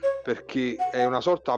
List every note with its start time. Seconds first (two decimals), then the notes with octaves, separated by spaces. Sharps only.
0.03 C#5
0.79 F#5
0.99 F#5